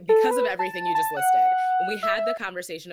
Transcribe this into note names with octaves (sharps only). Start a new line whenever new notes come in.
A4
B4
A5
A5
A5
F#5
E5
E5